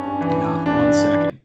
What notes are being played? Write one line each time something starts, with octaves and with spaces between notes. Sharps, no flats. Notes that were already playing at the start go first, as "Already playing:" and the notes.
Already playing: G2 C#4
E3
G2 D4
E3